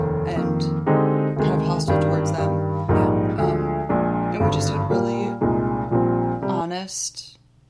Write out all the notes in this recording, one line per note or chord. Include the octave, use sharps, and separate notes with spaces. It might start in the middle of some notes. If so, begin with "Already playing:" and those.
Already playing: F1 D#2 D#3 A#3
F2 D#3 A#3
D3 G#3 C4 D#4 G4
D2 C3 D#3 G#3
G#1 G2 D#3 G3 D4
G2 D#3 G3
A#1 G#2 G3 A#3 D#4
D2 D3 F3 G#3
A#1 A#2 G#3 D4
G#1 G2 D3
A#2 G3 A#3
C2 A#2 G#3 D#4
A#1 A#2 G3 C4
C3 G3